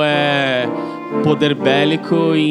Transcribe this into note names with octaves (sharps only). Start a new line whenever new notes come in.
F3 C4 E4
E3 A#3 D4 F4
D3 A3 C4
G3 A#3 D4 G4
G3 C4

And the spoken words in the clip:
é poder bélico e